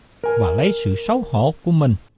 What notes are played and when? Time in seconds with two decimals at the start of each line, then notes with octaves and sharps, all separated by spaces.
0.24 A#4 G#5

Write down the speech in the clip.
và lấy sự xấu hổ của mình